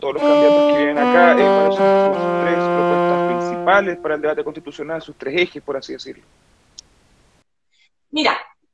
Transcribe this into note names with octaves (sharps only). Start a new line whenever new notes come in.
D4
B3
G3
G3
F3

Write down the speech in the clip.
todos los candidatos que vienen acá, eh, ¿cuáles son sus tres propuestas principales para el debate constitucional, sus tres ejes, por así decirlo? Mira,